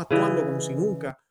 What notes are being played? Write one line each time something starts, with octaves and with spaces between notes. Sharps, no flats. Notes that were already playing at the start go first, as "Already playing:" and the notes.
C#3 E3 D#5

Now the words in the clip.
actuando como si nunca